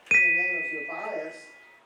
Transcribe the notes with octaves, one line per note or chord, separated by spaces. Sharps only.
B6 D#7